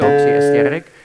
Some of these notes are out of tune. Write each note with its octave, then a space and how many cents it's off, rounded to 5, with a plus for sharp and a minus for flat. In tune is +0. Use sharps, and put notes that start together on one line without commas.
D3 -45